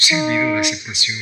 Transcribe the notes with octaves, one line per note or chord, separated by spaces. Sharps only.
D#4